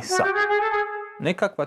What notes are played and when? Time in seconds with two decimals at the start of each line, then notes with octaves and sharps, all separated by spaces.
0.10 F#4
0.22 G4
0.34 G#4
0.47 G#4
0.60 A4
0.71 G#4